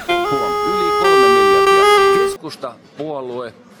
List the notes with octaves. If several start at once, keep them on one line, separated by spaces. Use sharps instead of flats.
F4
G#4
G4
G4
G#4
G4